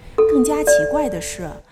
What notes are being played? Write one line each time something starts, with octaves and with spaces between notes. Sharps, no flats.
A4
D5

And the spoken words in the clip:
更加奇怪的是，